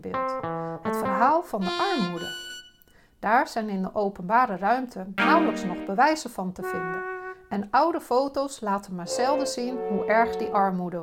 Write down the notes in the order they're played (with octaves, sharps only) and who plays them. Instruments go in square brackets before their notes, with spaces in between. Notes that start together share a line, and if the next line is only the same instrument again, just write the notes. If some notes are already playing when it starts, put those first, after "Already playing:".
[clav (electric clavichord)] C4
E3
A3
C4
[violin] F4
F#6
[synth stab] G3 A#3 D#4
[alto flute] F#4
[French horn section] D2 A#2 C5
F#3 A4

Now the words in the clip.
beeld? Het verhaal van de armoede. Daar zijn in de openbare ruimte nauwelijks nog bewijzen van te vinden. En oude foto's laten maar zelden zien hoe erg die armoede